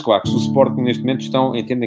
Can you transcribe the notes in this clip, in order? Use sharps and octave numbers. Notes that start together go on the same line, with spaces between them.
A2 D3 A3 D4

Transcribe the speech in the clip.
claques do Sporting, neste momento, estão, entendem